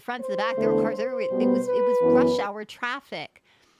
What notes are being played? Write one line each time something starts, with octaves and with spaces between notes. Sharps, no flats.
C5
E2 D3 A3
C5
B2 G3 B3
B4
F#2 E3 B3